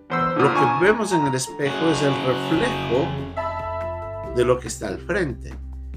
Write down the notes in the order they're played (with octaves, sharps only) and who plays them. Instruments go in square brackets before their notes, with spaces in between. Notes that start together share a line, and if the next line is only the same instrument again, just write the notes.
[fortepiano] E2 C5 E6
A#2 D3
G#5 A#5 C#6
A#5
[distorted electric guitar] C#3 F#4
[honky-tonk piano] E5 A5 B5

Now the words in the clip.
Lo que vemos en el espejo es el reflejo de lo que está al frente.